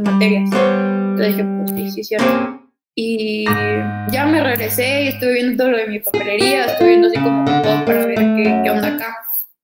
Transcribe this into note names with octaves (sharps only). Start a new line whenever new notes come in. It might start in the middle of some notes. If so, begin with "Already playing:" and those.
G3
G3 B3 C5 C#5
A#3 C4 C#4 F4 G4 G#4
G#2 D6 A#6
G#4
G4
D#5
F4
C#3
D3
D3
A#3
A3
F#2
D4